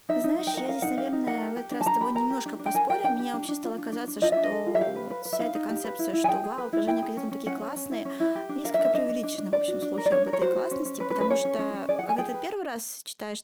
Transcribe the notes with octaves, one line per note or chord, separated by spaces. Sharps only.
D#4 E5
D#4
D#4
G5
A#4 F#5
A#4 F5
D#4 F#5
G4 F5
D#4
A#4 F#5
G4
G4
D4
A5
D4 A#5
G4 B5
A#4 A#5
G4
D4
D4
G5
A#4 G#5
A#4 G5
D4 G5
G4
D4
D4
F4
D4
D4
D4
F4 D#5
D4 E5
D#5
A4
F4
E5
G4 F5
B4
B4
B4
E5
D#4 F5
D#4
G4
B4
E4
E4
G#5
G#4 G5
G#4
B4
E4
E4 G5
G#4
C#4
C#4
C#4 F#5
C#4
C#4
E4
C#4
E4
G4
D4
A#4 F5
E5
D4
E5
D4 D#5
D4
D4
D4
D4 D5
F#4
D4
A#4
D5
D4 C#5
A#4
C#5
F#4 C5
F#4
C#4
C#4
C#4 B4
B4
C#4
B4
G#4 C#5
C#4
C#4
C#4
G#4 D5
G#4 F#5
G#5
G#4 G5
B4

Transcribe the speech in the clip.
Знаешь, я здесь, наверное, в этот раз с тобой немножко поспорю. Мне вообще стало казаться, что вот вся эта концепция, что вау, приложения газет, он такие классные, несколько преувеличены, в общем, слухи об этой классности, потому что когда ты первый раз читаешь